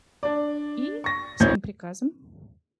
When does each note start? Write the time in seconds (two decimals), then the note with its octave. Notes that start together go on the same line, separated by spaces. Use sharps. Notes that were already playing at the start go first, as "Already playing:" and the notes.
0.23 D4 D5
1.04 C#6 A#6
1.40 A1 D2 C4 C#4 G6 G#6